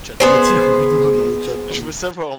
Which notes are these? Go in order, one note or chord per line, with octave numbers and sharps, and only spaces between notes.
B3 G#4 C5